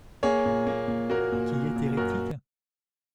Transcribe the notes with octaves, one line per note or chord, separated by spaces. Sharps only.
A#3 G#4 C#5
A#2
A#3
A#2
A#3 F#4 A#4
A#2
A#3
A#2
F#2 F#4 A#4